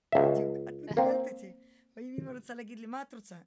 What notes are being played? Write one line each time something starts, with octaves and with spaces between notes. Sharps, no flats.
C#2 E5
A#3 C4